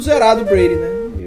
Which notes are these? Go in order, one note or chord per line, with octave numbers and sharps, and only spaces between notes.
A#4
F5
A#4
D5
A#4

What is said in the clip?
zerado Brady, né? E